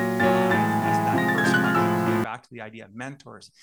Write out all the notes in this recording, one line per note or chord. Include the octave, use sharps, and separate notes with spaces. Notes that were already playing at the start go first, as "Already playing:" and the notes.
Already playing: A#2 F#3 A#6
A#2 F#3 A6
A2 E3 G#3 A6
A2 E3 G#3
C3 F3 G#3 A#6
A6
G#6
C3 F3 G#3 G6
F#6
F6
A2 F3 G#3 E6
A2 F3